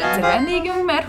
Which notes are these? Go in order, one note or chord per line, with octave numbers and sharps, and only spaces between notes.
B3 F#4 D#5 F5 G#5 A5
F4 G4 G#4 C5 F5 D#6
C6 G6
E4
F#4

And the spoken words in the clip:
egyszer vendégünk, mert,